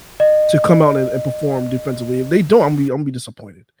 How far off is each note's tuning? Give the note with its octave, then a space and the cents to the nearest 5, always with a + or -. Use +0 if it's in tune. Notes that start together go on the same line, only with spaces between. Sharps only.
D#5 -30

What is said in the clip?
to come out and, and perform defensively. If they don't, I'm be I'm be disappointed.